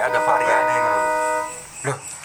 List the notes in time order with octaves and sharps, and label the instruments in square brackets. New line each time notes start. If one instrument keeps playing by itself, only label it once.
[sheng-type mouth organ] D#4 B4